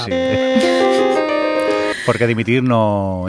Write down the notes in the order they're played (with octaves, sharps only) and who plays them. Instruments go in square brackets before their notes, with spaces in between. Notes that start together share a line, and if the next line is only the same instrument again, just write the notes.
[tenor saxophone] C4
[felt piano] F4
G4
G#4
[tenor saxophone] D#4 [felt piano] C5
[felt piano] D5
C5
C5
G#4